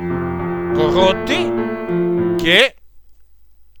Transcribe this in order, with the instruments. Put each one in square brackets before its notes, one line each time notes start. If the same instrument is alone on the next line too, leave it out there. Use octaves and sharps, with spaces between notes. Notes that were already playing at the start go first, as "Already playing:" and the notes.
Already playing: [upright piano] F2
C3
F2
A#2
A3
A#2
A3
F3
A2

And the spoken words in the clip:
corrotti che